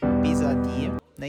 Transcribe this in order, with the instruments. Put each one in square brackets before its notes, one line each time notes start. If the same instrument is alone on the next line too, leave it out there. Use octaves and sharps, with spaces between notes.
[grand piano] E2 B2 G3 B3